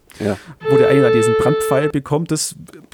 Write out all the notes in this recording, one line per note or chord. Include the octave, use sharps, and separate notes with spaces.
A4